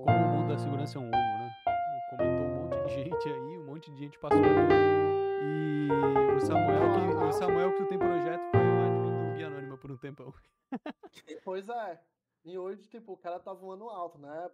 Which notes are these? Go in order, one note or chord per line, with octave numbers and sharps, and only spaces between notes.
A#2 F3 F5
G5
F5
F2 C3 F3 D#5
C#5
C#5
A#4
G2 D#3 G#4
G4
F4
G4
A#4
G#4
G#4
G4
G#2 F3
F5
G4
F4
G4
A#4
G#4
G#4
G4
F4
A#2 F3 G4